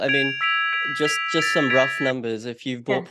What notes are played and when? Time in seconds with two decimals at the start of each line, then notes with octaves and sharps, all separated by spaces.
0.08 G#6 D7 F7
0.41 E6 B6 D7 F7
0.73 G#6 D7 F7
1.05 G#6 B6 F7
1.38 A6 D7 F7
1.70 G#6 B6 D7 F7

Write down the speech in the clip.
I mean just just some rough numbers if you've bought yeah.